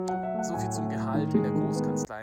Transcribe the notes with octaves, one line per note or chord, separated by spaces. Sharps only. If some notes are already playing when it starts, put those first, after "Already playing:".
Already playing: F#3
F#5
F#3
E5
A3 F#5
A2 G#5
A3
A2
D#3
G#3
D#3
B3